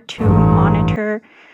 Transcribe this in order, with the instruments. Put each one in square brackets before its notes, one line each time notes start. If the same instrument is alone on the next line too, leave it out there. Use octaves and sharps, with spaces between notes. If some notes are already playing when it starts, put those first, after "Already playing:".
[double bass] A1 G2